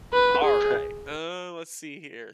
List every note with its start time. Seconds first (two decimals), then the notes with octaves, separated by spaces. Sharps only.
0.13 B4
0.45 G#4